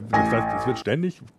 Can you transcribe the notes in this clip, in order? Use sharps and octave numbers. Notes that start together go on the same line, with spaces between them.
A1 G#5 A#6